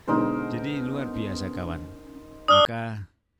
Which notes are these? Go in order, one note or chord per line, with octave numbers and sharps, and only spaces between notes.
B2 D3 G#3 C#4 D#4 A#4 C5
D4 D#6 F6 G7